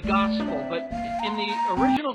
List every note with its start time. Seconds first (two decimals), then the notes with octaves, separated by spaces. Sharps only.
0.03 A3 D5
0.40 D4
0.47 C4 E5
0.90 A#3 F5
1.19 A#5
1.27 C6
1.34 A#5
1.48 A#5
1.77 C4 G5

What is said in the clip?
gospel, but in the original